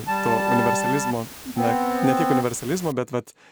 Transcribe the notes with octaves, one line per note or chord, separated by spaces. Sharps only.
G3 A5
B3 C4